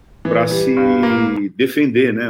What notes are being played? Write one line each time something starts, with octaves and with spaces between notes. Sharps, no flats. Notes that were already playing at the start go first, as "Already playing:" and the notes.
E3
G3
G2
A#3